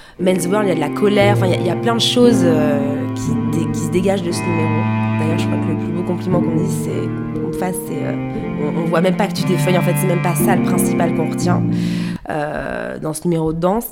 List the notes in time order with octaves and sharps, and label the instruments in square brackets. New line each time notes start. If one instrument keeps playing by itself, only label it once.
[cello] C3 [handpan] A3 D4 F4 A#4
[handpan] A#2 A3 C4 F4 A#4
[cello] A#2 [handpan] A3 C4 G4
[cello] A2
[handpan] D#3 A#3 D4 A4
[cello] A2 [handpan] G3 D4 G4 A#4
[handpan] G3 D4 F4 A4
[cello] A2
[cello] A2 [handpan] D#3 A#3 D#4 A4
[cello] A#2
[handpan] A3 D#4 A#4
[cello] C3
[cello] F3 [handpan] A3 D4 A4
[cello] D3 [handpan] D#3 G3 C4
[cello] C3 [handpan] G3 A#3 F4
[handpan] A#2 F3 A3 D4